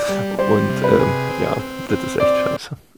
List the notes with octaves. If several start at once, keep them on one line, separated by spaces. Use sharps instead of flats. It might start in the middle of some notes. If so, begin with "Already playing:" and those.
Already playing: D5
G3
G3 C5
C3
B4
G#4
C4
C4
C4
C4 D5